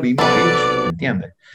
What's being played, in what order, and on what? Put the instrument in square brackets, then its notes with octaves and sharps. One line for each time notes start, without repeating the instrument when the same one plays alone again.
[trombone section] B1 C3 [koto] B3 B4 [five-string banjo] A4 [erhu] D5